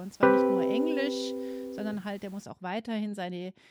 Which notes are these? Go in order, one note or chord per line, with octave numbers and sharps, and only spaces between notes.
C4 G4 B4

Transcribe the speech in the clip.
Und zwar nicht nur Englisch, sondern halt, er muss auch weiterhin seine